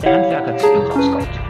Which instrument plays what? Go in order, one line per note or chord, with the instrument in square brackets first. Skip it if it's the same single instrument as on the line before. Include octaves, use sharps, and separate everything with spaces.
[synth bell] E4 G4 C#5 F5 F#5
G#4 A5 A#5
C#4 B4